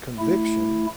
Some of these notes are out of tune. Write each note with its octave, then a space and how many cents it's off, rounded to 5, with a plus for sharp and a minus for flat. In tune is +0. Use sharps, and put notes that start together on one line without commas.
A3 +0 E4 +0